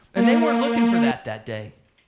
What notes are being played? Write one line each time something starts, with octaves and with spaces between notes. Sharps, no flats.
A#3
A#3